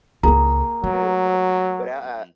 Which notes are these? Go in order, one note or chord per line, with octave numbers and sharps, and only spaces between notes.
C#2 A#3 E4 G#4 A#5
F#3 A3